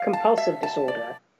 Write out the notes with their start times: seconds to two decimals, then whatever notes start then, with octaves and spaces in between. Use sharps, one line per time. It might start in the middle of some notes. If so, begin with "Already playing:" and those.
Already playing: F5
0.13 A5
0.38 E5
0.63 A5
0.88 D5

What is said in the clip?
compulsive disorder,